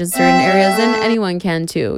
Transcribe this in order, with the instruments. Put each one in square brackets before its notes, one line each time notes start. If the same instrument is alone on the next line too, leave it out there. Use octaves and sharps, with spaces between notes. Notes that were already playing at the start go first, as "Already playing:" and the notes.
[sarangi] C4 [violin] E5
[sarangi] G3
[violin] E5
[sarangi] A3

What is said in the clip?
in certain areas, then anyone can too.